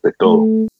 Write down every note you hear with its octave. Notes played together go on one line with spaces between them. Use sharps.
A3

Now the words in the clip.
de todo.